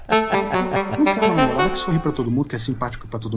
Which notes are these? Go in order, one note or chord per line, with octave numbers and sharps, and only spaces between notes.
A3
G3
F#3
G3
G3
A3
C4
F#4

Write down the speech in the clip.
eu não quero uma namorada que sorri pra todo mundo, que é simpática pra todo